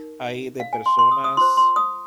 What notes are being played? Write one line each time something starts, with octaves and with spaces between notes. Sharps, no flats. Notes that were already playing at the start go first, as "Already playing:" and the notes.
Already playing: D#4 A#4
F5
G#5
C6
C6
D#6
D#6
F4 C5 C6
C6
D#6